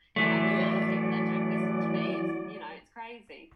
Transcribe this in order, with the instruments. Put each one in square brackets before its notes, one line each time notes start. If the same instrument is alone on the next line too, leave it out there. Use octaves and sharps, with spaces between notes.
[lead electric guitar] E3 A3 [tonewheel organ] F#3 D5